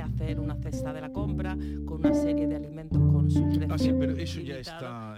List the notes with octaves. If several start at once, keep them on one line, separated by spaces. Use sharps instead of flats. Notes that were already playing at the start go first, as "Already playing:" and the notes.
Already playing: C2 A#2
D4
C4
D2 D3
D4
F2 D3
D4
C4